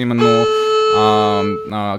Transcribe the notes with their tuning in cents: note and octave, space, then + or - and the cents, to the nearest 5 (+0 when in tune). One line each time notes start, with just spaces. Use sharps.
A4 -25